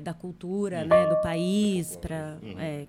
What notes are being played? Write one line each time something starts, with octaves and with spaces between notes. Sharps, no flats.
D#5 C#6 D6